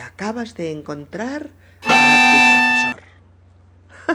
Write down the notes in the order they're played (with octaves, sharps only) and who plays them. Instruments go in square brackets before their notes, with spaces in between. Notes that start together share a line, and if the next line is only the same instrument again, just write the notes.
[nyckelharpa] B3 G5 [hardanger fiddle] A5